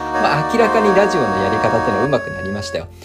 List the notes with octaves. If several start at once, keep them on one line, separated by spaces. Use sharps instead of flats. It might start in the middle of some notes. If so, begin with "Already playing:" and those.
Already playing: A#3 D#4 F#4
C#5
D5
C5
C#5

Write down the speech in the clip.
まあ明らかにラジオのやり方っていうのは上手くなりましたよ。